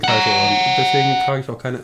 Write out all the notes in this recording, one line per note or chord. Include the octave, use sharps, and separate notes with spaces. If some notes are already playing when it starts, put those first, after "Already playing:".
F#5 A#5